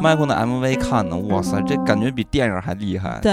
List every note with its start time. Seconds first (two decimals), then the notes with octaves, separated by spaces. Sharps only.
0.06 D4
0.73 B3 C#5
1.30 F#2 F3
1.44 C4